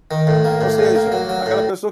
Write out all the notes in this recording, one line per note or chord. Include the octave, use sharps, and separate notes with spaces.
D#3
A2
A#3
A2
A2
A#3
F#3
F#3
A2